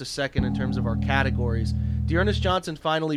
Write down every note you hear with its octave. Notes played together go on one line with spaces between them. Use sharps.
D#1 G#3 C#4